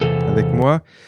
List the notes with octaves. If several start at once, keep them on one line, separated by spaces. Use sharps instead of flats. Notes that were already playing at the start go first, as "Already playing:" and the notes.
E2 C3 A4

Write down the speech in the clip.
avec moi.